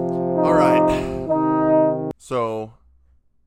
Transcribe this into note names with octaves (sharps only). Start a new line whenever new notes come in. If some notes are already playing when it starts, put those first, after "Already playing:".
Already playing: C3 F3
D#4
C3 D#3 D#4